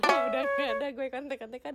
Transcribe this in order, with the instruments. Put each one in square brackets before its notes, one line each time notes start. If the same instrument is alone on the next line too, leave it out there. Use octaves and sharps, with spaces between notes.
[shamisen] D4
[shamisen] C#4 [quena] E5
[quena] C#5
C#5